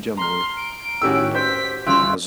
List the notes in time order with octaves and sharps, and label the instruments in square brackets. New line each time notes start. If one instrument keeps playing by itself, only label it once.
[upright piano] A#5 F6 [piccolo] C6
[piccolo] D7
[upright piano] A2 D#3 C#4 [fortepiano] F#4 G4 E6
[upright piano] C5 G6 [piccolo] B6
[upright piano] G1 F#6 D7 [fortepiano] C#3 [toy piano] F#4 C6 [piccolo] E6